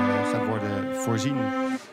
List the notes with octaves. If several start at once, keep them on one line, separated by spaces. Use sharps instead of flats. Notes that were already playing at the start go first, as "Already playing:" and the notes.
Already playing: B3 D4
C4
C4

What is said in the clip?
gaat worden voorzien,